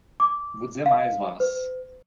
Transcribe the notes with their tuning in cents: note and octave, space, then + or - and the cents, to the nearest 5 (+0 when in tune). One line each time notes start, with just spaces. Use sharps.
D6 -15
F5 +15
C5 -45